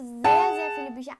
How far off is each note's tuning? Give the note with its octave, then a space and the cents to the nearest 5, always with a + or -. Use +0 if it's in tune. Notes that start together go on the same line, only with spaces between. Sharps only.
G#4 +0 F#5 +5 A5 +0